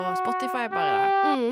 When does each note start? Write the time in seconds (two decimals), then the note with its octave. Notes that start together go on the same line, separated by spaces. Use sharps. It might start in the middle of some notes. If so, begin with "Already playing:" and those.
Already playing: F#4
0.72 G4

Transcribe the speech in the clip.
Spotify bare, da. Mm.